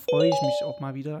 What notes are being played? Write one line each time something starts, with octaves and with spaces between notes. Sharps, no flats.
B4
C#5
G#5
D5